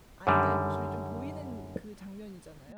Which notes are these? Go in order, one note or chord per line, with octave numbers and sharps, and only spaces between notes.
F#2 D3 D#3 G3